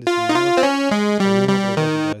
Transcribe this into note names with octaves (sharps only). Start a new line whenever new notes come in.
F4
D#4
F4
C4
C#4
G#3
G3
G3
D#3